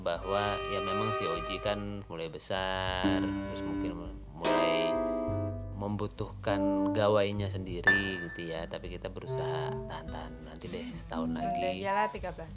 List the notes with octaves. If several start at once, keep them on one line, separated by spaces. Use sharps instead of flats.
G4 D#5
G2
B3 D#4 E4 G4 G#4 C5
D4
A6
C3
B3
F5
B5